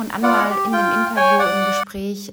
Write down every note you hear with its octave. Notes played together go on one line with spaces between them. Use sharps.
B3 F4 D5 F#5
G4
F4 G5
C#5 G5 G#5
D5 F#5